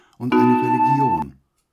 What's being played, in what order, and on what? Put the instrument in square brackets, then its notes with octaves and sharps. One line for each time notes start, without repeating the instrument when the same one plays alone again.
[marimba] B3 D#4 F#4 [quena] A5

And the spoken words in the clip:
und eine Religion.